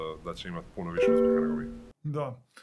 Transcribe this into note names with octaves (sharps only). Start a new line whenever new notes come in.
B4
G4
A#3